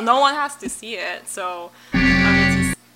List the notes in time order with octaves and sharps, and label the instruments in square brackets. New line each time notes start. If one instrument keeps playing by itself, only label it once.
[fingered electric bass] F1 F#3 C4 [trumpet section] D4 G4 C#5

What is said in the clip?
no one has to see it, so um, it just